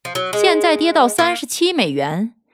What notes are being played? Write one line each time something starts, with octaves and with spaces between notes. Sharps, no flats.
F3
F#3
G#3
A#3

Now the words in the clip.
现在跌到三十七美元，